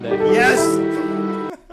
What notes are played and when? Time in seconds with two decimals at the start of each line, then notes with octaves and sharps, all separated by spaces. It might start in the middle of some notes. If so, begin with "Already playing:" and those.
Already playing: D#3 G3 D#4 F#4
0.11 G4
0.20 A4
0.29 G4
0.38 A4
0.47 G4
0.57 E4